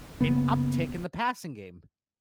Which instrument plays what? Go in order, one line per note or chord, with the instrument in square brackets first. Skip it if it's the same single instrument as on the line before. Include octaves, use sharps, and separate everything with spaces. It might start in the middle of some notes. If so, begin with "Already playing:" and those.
[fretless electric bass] F#1 C#3 A#3 B3